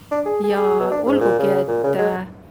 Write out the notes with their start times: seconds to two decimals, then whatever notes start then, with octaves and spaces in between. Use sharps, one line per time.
0.11 D4
0.25 G#4
0.44 G#4
0.57 G#4
0.80 B2
0.91 D4
1.06 G#2
1.21 A#2
1.39 C#3
1.68 A#2
1.84 C#3
1.98 G#3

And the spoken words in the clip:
Ja olgugi, et äh,